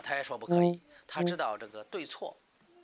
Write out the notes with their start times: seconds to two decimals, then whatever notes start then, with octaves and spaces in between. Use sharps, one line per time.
0.49 F3
1.18 F3